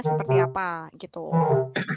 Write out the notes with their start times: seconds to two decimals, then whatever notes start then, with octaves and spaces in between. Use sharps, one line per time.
0.05 D#3
0.29 C3
1.32 E3
1.41 D#3
1.50 C3